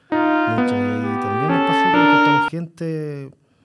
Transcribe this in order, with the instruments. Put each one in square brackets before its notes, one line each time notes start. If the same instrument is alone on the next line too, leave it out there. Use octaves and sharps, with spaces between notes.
[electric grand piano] D#4 [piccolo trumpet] F4
[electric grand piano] B3
[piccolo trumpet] G4
[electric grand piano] C#4 [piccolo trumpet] A4
[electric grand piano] D4 [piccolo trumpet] A#4